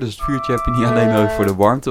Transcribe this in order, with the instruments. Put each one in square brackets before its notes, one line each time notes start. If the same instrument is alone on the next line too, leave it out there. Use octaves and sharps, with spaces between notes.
[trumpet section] E5 D6
[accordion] A3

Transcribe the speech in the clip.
Dus het vuurtje heb je niet alleen nodig voor de warmte.